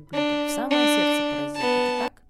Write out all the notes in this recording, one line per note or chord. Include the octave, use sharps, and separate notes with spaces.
D4
D4
B3 A5